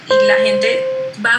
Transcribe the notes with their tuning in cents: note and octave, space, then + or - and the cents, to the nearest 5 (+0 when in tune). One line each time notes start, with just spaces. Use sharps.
C5 +0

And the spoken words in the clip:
y la gente va a